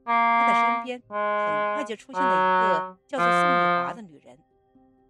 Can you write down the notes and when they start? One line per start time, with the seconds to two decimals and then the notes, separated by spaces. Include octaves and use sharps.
0.08 A#3
1.13 G#3
2.16 F#3
3.18 F3